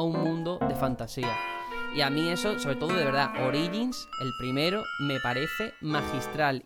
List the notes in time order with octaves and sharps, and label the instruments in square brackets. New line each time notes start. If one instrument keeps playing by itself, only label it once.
[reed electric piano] F#3 B3 C4 D4 C5 D5
G#5
C#2 A#3 C4 C5 E5 F#5
[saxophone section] F2 G3 F4 [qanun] B5
[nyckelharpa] B3 [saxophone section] A#4
[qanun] A3
[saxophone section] D#3 [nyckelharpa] D4
[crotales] D#6
E6
F7
C#7
E6
F6
F#7
A6
B6
E7
[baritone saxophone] B2 [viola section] G#3 D#4 [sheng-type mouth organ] A4 G5 [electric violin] D6